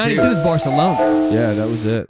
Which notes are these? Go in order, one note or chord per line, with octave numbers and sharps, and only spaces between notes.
E4 B4 E5
E5
G5
D#5 F#5
A5
D#4 A4 C5 E5 G5